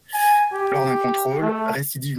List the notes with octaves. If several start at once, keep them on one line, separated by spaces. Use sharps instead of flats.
G#5
G4
A3